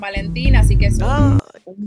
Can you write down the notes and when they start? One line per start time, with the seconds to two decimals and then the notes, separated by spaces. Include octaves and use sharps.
0.16 E3
0.45 G#1
0.63 B2
0.80 D1
1.18 G#2 C#4